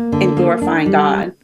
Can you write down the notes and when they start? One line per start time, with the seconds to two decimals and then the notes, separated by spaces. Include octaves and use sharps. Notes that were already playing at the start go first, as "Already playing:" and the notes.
Already playing: A#3
0.12 D3
0.37 A#3
0.62 D4
0.86 G3